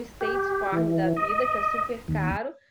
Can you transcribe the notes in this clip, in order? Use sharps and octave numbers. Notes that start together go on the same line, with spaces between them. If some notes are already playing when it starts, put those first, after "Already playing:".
G4
E3
D#5
D#2